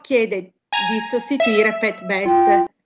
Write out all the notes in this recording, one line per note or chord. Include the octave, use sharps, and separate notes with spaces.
G#5 A#5
E5
F4 G5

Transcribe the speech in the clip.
chiede di sostituire Pat Best